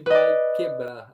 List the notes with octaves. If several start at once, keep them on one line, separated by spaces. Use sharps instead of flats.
B4 D5 D#5